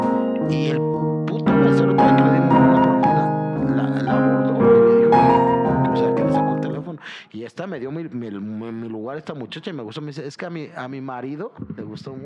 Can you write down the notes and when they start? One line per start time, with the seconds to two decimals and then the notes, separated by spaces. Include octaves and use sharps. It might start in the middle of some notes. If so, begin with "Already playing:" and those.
Already playing: A#2 G#3 C4 A#5
0.41 D#3 A#3
0.94 D#3 A#3
1.46 C#3 G3 A#3
1.98 C#3 F3 G#3 C4 G#5
2.50 C3 F3 G#3 C4 A#5
2.77 A#5
3.03 C3 D#3 G#3 G#5
3.55 C#3 G#3 C4
4.07 C#3 G#3 C4 G5
4.60 A#2 G3 A#3
5.12 C3 F3 A#3 G#5
5.29 A#5
5.47 A#5
5.65 C3 F3 G#3 G5
5.91 A#4
6.17 D#3 G#3 C4 C#5
6.34 G#5